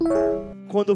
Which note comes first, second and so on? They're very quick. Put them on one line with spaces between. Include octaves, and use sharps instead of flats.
E4 E5 C#5 G#4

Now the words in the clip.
quando